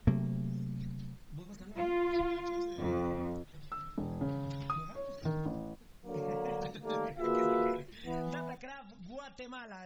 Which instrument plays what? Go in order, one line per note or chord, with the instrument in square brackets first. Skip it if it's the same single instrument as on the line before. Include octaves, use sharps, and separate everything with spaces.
[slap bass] C3 F#3 A3 A#3
[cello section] F4
F2
[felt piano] E6
E1
C#3
D#6
C#5
D#3
A1
[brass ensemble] D3 F#3 A#3
D#3 G3 A3 A#3
A#3 F4 F#4 G#4 B4 E5
E3 B3